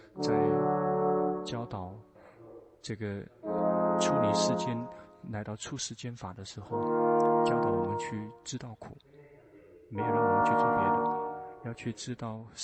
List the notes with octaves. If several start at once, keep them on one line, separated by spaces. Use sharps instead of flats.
D2 D3 F#3
F2 F3 G#3 D#4
D#3 A#3 F4 A#4
D#3 A#3 D4 F#4 A#4